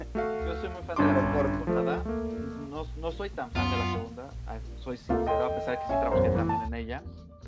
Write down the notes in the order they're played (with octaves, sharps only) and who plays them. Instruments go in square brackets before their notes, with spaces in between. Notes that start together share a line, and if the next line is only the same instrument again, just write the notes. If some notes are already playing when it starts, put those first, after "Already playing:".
[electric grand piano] A3 F#4 F5
G1 C#4 D4 F#4 C6 D6
F3 A3
A3 A#3
[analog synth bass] F#2 [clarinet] B3 [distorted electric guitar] F4
[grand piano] C3 A3 A#3 F4 G4
A4 D#5 G5 C6
C#4 E5 G#5
E1 F#2 A#4 C5 A#5
E3
A5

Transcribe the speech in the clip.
Yo soy muy fan de la primera temporada. No, no soy tan fan de la segunda, ah, soy sincero, a pesar de que sí trabajé también en ella.